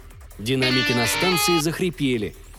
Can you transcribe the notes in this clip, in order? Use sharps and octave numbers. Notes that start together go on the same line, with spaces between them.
D#4
D4
B4
A#4
A4
G#4